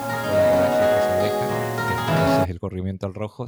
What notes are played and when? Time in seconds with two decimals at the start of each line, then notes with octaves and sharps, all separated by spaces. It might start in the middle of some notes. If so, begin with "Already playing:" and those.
Already playing: A#2 A#3 C#4
0.09 G#4 A#4
0.24 D#4
0.32 C#3 F#3 A#3 C#4
0.43 B3
0.53 C#4
0.62 D#4
0.72 F#4
0.82 G#4
0.90 B2 G#3
1.20 G#4
1.49 A#2 F#3 A#3
1.78 A#4
1.88 A#4
1.98 G#4
2.07 C#3 E3 A#3 E4
2.16 C#4
2.27 C#4